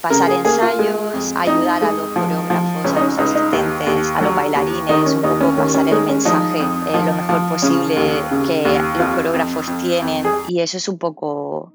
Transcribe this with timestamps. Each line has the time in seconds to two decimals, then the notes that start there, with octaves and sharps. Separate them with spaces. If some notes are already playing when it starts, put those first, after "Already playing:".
0.10 C#3 A#4
0.28 G#4
0.45 A#3 G#4
0.62 F4
0.79 G#3
1.13 F2
1.47 F2 D#4
1.82 G#3
2.16 F3
2.50 F3
2.84 C#2 C#4
2.96 D#4
3.01 C#4
3.18 C#2 D#4
3.35 D#4
3.52 D#2
3.86 D#2
4.21 F#3
4.55 D#2
4.89 D#3 D#4
5.06 C#4
5.23 D#2 D#4
5.41 C#4
5.58 D#3 C#4
5.74 C#4
5.91 G#3 D#4
6.09 C#4
6.25 F3 D#4
6.60 F2
6.94 F3
7.29 F3
7.62 C#3 C#4
7.97 D#2
8.31 C#3
8.65 D#2
8.99 F2 F4
9.34 F2
9.67 F2
10.02 F2
10.25 G#4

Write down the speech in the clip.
Pasar ensayos, ayudar a los coreógrafos, a los asistentes, a los bailarines, un poco pasar el mensaje eh, lo mejor posible que los coreógrafos tienen y eso es un poco